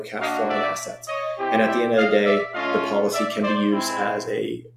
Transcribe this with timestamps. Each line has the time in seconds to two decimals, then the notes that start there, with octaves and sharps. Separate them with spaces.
0.20 A#3 D4 F#4 D#5 F5
0.49 D5 E5
1.07 C#5 D#5
1.38 C4 E4 G4
1.66 D5 E5
1.97 D#5 F5
2.25 D5 E5
2.54 A3 C#4 F4 D#5 F5
3.13 D5 E5
3.43 C5 D5
3.72 G#3 C4 E4